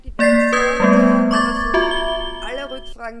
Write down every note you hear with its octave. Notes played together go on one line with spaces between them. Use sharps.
A#3 D5 A6 B6 C7
B4 D#6 G6 G#6
G3 A3 B3
C#6 D6 G#6 A6
F4 F#4 E5
G7